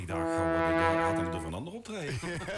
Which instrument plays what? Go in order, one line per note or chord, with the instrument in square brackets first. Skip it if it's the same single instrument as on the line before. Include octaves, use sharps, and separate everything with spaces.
[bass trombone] E3